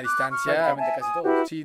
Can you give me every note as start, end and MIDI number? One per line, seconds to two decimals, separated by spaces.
0.04 0.25 86
0.04 0.25 90
0.30 0.51 85
0.30 0.51 89
0.62 0.72 77
0.62 0.72 83
0.79 0.96 76
0.79 0.96 80
0.79 0.96 81
1.01 1.20 80
1.01 1.20 87
1.23 1.41 64
1.23 1.41 66
1.23 1.41 67
1.23 1.41 71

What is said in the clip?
distancia. Prácticamente casi todos. Sí,